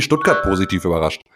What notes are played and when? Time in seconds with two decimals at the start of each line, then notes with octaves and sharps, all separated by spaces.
0.17 C#6
0.22 F#6
0.27 D5
0.32 E6